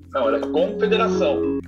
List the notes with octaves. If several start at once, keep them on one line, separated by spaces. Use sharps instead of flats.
C#4 G#4
F#3
G#4
F#3
F#4
E4 G#4
C#4